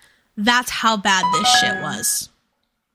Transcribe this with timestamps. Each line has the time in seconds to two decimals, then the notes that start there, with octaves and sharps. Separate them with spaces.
1.23 B5
1.33 D#6
1.44 F#5
1.54 G#6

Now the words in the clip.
That's how bad this shit Yeah. was.